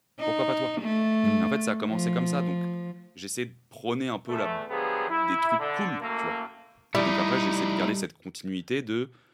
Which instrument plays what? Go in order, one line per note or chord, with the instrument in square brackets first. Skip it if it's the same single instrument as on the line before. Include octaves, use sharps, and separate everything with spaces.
[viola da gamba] D#4
A3
F3
[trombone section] E2 A3
D3 F3 F#3 B3 G4 G#4
E4
D3
F#2 A2 A3 A#3
[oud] G3 [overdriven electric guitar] A3 D#4 [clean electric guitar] E4